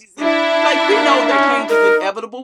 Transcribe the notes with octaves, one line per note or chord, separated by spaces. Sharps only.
D4 E4 E5
A#3
C#4
D#4 A#4